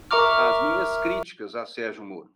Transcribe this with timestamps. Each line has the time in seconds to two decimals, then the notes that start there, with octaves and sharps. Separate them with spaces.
0.11 A#4 E5 A#5 C#6 D6 F6